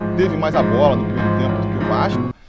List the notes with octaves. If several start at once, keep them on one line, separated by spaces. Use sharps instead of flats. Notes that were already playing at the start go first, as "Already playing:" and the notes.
Already playing: A1 G#2 F3 G#3
A1
G#2 F3 G#3
A1
G#2 F3 G#3
A1
G#2 F3 G#3
B2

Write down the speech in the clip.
teve mais a bola no primeiro tempo do que o Vasco,